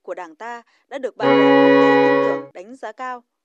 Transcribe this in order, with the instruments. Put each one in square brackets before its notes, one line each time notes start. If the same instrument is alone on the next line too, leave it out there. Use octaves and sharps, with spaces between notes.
[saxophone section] C#3 C#4 B4